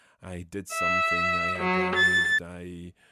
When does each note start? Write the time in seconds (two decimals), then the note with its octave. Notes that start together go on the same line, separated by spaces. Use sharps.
0.73 E5
1.57 F#3
1.95 A6